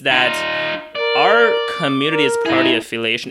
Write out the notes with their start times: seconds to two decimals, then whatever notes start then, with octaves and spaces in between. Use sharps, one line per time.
0.11 D#4 F4
0.95 A#4 D5
2.10 A#4
2.46 D#4 E4 G#4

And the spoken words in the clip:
that our community's party affiliation